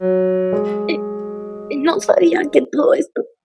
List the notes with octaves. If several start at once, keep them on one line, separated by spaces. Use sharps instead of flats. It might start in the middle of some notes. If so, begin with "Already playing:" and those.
Already playing: F#3
G#3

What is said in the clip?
No sabían que todo esto